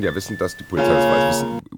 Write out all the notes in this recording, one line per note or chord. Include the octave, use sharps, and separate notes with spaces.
A6
C#3 A#3 F4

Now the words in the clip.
die ja wissen, dass die Polizei das weiß. Wissen,